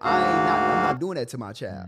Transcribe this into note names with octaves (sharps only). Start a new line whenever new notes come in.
D2 G#2 A#3 F#4 F5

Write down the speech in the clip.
I ain't not. I'm not doing that to my child.